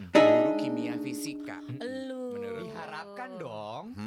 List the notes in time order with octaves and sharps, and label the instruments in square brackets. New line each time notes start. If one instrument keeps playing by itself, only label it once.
[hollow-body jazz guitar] D4 D#4 G#4 E5